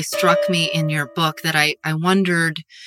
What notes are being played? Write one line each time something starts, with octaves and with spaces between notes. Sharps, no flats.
E4 D5 D#5